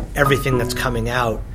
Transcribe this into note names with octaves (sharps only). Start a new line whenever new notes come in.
D#6
B2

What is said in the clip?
everything that's coming out